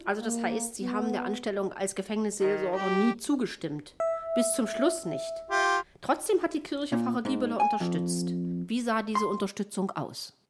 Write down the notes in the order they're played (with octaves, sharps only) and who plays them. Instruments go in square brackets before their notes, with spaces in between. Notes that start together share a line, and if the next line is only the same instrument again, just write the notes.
[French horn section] A#3
B3
[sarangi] D#3
G4
[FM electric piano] E5
[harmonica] F4 G4
[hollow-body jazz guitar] A#2
G#2
G#5
F2
C6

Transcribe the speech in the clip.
Also das heißt, Sie haben der Anstellung als Gefängnisseelsorger nie zugestimmt. Bis zum Schluss nicht. Trotzdem hat die Kirche Pfarrer Giebeler unterstützt. Wie sah diese Unterstützung aus?